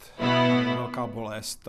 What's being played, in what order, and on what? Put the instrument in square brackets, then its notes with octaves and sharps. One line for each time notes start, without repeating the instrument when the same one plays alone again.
[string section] B2 B3 E4